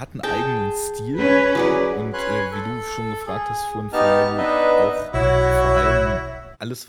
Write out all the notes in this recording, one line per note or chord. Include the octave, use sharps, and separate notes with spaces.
G#4 G5 A5
C#4 B4
F#3 G#4 D5
C#4 B4 C#5 G#5 C6 F#6
A4
G#4
B3 D#4 G4 A5 F6
B3 D4 D#4 B4 D#5 E5
B1 E4 F#4 C#5